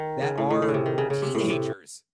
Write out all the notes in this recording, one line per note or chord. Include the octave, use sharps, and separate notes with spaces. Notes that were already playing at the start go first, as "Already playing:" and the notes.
Already playing: D#3
C#3
A2
A2
A2
C#3
C3
D#3
C#3
C#3
C3
A2
C3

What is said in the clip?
that are teenagers.